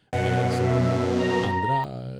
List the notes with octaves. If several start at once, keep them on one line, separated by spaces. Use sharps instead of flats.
F#2 B2 F#5
E5
A#5